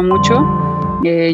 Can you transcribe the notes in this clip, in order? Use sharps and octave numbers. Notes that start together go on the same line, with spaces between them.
F2 D3 G3 C6